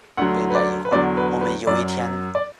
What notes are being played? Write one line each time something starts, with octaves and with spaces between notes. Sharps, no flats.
D2 D3 F#3 F#5
B4
D5
B4
E2 D3 F#3 D5
B4
B4
F#2 F#3 D5
D5